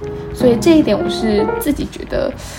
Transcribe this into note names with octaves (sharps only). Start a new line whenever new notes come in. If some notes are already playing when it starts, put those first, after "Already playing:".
Already playing: E2 C#3 E3 G#4
C#2 B2 F#3
F4
F#4
A4
A#4